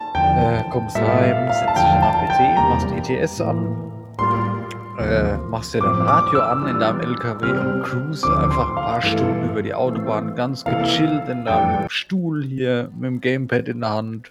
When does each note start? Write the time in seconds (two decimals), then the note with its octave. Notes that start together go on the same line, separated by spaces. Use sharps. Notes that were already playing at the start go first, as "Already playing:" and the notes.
Already playing: A5
0.15 E2 D3 F3 G5
0.95 A2 G3 A#3 F4 A4 E5
1.22 F5
1.50 F5
1.68 A5
1.76 E2 D3 F3 G5
2.02 A5
2.30 G5
2.57 E2 C3 G3 A#3 A#5
3.37 A2 E3 A#3
4.19 A2 G3 A#3 F4 C6
4.99 D2 C3 F3 A#3
5.80 A2 F3 C4 D6
6.08 D6
6.35 E6
6.62 E3 G3 D4 F4
7.43 C3 G3 C4 F6
8.23 D2 D3 F3 C4 D6
8.51 C6
8.77 F5
9.04 G2 E3 A3 E4 A4
9.85 E3 A3 C4
10.66 C3 E3 A#3 E4 A4 F5
11.47 F2 E3 G3 D4 A4 G5